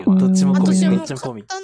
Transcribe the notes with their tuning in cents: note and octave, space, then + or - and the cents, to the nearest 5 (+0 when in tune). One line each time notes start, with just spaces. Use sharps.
F#3 +25